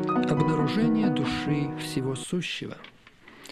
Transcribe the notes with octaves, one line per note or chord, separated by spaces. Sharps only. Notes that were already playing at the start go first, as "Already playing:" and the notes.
Already playing: D#3 F#3
D#6
B3
D#3 B5
B3
D#3
B3
B3
D#3